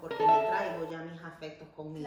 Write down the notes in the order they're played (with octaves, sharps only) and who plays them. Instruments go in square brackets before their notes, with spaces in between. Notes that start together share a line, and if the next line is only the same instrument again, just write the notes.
[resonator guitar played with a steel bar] A#4
A4
E5